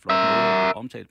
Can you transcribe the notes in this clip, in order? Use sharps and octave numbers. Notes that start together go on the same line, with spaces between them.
A#4 E5